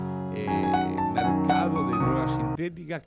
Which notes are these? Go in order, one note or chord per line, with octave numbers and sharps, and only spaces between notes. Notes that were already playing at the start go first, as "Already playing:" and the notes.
Already playing: F#2 C#3 F#3
F#2 D#3 F#3 G#5
G#5
F#5
A5
F#5
F#2 D#3 F#3 G#5
F#5
C#6
D#6
C2 C3 D#3 C#6